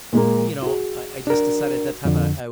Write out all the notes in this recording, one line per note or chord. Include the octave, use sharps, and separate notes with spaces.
A#2 G#3 A#3
F#4 G#4
D4 A#4
F2 D3